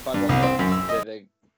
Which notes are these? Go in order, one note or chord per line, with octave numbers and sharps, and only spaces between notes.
G2
C2
C4
F#2
E6
D#5